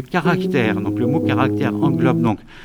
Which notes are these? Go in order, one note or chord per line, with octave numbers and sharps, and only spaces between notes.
F#3
F#3
G#2
G#2
B3
G#2
G#3
G#2
E3
E3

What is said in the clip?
caractère, donc le mot caractère englobe donc